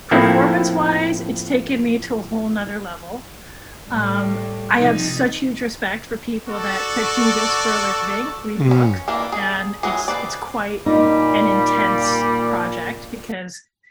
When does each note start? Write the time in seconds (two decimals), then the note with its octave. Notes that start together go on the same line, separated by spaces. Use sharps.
0.11 A2 F3 A#3 C4 E4 A4
3.88 A2 G3
4.79 C3 F3 D#4
6.48 F#4 A4 D5
8.71 C#4
9.08 E3 A#3 D4
9.32 G#4
9.83 E3 F#3 G#3 G#4
10.08 G#4 B4 C5 D5
10.86 A#2 G3 D#4